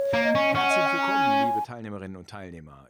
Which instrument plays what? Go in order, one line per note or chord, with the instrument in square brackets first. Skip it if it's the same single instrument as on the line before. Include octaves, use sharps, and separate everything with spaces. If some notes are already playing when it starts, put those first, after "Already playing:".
Already playing: [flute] C#5
[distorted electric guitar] A#3
[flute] D#5
[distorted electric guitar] C#4
[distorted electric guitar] C#4 [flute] F#5
[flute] D#5
G#5
A#5
G#5